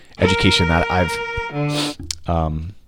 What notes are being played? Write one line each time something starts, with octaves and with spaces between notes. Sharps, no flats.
A#4
D3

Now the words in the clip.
education that I've um,